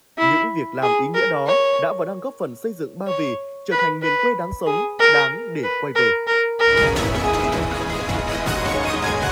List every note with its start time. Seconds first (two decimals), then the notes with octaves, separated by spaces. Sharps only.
0.18 E4
0.83 G#4
1.14 A#4
1.47 C#5
3.07 C#5
3.71 B4
4.03 B4
4.67 G#4
4.99 A#4
5.63 B4
5.95 A#4
6.27 A#4
6.60 A#4
7.23 G#4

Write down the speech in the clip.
những việc làm ý nghĩa đó đã và đang góp phần xây dựng Ba Vì trở thành miền quê đáng sống, đáng để quay về.